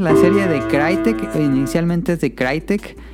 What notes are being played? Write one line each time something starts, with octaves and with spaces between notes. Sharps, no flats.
A2 G4 C6